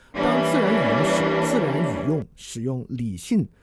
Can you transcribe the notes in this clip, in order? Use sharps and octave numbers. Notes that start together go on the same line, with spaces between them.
E3 G3 A#3 C#4 D4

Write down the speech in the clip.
当自然语用使自然语用使用理性